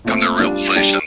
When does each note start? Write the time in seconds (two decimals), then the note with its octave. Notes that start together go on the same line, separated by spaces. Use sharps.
0.04 A#2 A3 C4
0.39 G3 D4 F4
0.76 G3 D4 G4